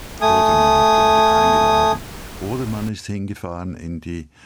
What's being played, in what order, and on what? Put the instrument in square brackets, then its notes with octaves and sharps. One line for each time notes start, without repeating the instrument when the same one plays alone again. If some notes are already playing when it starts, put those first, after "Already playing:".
[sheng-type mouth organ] A3 G#5 D#6